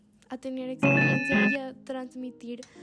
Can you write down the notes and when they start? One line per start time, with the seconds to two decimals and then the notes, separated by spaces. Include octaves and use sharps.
0.83 A2 C#3 F#3 C#4 D#7 E7
0.97 A6 D#7
1.32 F#3 G#3 G#4